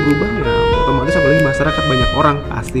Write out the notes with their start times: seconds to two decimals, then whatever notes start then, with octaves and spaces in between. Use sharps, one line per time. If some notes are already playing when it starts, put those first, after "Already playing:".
Already playing: G#4
0.43 A#4
0.73 B4
1.05 C#5
1.66 D#5